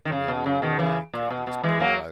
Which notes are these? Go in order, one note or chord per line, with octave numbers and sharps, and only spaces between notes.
D#3
C#3
B2
C#3
B2 D#3
C#3 E3
A#2
B2
B2
E3 G#3
F#3 A#3